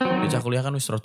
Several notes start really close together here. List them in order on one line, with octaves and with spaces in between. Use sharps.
C4 F#3 D#3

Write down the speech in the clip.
cah kuliah kan wis